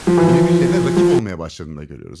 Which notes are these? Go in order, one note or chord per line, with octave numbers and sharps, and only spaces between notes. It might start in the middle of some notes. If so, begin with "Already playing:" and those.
F3
E3
F3
F3